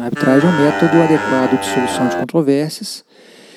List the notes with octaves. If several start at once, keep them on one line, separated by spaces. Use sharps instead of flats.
D3
G#2
G2
G2
G#2
G2
G2
F2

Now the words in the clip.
A arbitragem é um método adequado de solução de controvérsias